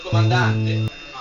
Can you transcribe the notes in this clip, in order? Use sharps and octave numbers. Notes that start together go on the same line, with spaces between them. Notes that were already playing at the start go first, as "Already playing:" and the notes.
A2
B2
A2
A2